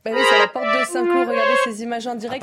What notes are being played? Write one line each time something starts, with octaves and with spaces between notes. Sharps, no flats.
G#4 A#4 C5 A#5 B5
D5 E5
F4
C5 C#5